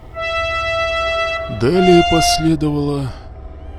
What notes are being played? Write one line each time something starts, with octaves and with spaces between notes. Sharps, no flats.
E5
F5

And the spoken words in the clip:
Далее последовала